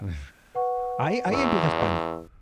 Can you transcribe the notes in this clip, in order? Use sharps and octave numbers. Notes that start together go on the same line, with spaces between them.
B4 F#5 C#6
E2 C#6 E6